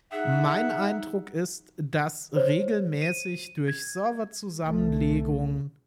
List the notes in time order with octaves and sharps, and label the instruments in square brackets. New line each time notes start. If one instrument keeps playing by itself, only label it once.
[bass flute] D#4 [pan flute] G#4 [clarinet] E5 [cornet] F#5
[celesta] C5 C#5
D#7
G#6
[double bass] C2 A3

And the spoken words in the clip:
Mein Eindruck ist, dass regelmäßig durch Serverzusammenlegungen